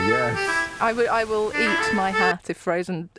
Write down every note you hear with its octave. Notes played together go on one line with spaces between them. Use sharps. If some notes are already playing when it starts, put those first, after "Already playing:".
Already playing: A4
G4
E4
D4
E4
A4
A4